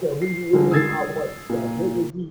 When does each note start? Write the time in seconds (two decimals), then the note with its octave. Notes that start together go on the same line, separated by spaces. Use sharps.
0.22 C7
0.53 D3 E3 F3 G3 G#4 A#4
0.71 D#6 E6 G#6 A6 C7
1.49 A#2